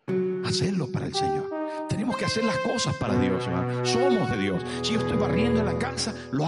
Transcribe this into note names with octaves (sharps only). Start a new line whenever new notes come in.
F#3
G4
D#4
C5
B2
F#4
E2 B2 G#4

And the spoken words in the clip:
Hacedlo para el Señor. Tenemos que hacer las cosas para Dios, hermano. Somos de Dios. Si yo estoy barriendo en la casa, lo